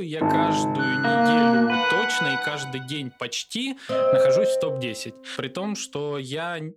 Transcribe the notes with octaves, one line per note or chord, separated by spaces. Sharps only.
G#1
F#6
A#3
B4 F#5
C4 D#5